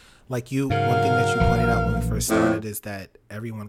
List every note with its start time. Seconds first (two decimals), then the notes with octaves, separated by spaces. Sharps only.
0.70 G#2 C#3 F#3 A#4 F5
1.40 A#1 E3
2.29 F2 A2